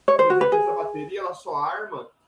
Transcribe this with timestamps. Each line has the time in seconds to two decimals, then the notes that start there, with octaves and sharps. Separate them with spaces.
0.08 C#5
0.19 C5
0.30 F#4
0.41 B4
0.52 G#4